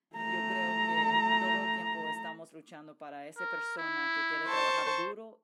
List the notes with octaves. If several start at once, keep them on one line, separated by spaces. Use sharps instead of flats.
A3 A#5
A#4
E4
C5 A5 C#6